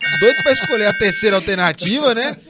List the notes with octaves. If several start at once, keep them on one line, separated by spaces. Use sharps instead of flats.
F#6 G6 A#6 C#7 F7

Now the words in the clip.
doido pra escolher a terceira alternativa, né?